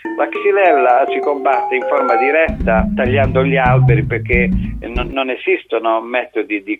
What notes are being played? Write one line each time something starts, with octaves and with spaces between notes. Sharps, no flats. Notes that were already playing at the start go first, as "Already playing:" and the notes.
E4
G#4
F5
F#5
G4
F#5
G#5
C5
B4
G5
C4
F#3
G#3
G#2
E3
C3
D#2
A2
F#3
A1
B3
F4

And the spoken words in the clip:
La xylella si combatte in forma diretta tagliando gli alberi perché non esistono metodi di